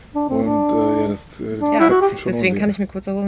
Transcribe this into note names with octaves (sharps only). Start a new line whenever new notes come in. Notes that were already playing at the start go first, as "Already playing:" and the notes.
D4
C4
D4
D4
E4
F#4
G4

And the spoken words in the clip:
Und äh, ja, das, äh, die Ja, kratzen schon deswegen kann ich mit kurzer Hose